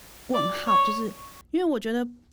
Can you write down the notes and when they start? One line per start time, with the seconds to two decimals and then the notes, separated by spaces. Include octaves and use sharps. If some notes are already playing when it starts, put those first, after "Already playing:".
0.34 D5
0.67 C#5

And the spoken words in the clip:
问号，就是因为我觉得